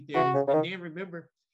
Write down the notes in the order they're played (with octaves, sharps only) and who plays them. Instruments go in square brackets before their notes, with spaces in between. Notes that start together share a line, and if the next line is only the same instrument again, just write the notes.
[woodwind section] E3 [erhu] F#4
[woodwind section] C#3
C#3
D#3